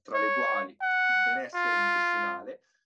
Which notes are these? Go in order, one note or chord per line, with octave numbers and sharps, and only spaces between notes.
C#5
F#5
F4